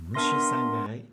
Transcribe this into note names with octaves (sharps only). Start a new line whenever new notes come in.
B3 D4 A#4 E5 C6 A#6